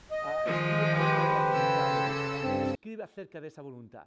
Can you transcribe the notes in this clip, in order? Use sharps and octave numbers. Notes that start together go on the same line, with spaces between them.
D#5
D#3 F3 G#3
G4 B4 C5
C#3 A4 E6
G2 C4